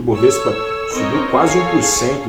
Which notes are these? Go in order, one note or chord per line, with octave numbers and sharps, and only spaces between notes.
A4 C#5 E6
B3 C4 D#4 A#4 C#5 D#5
G#4 A4 C#5 F5 G#5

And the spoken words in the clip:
Ibovespa subiu quase 1%,